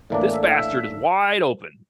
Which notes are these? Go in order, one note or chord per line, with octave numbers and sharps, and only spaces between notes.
A2 E3 A#3 D4 D5
E5
F5
E5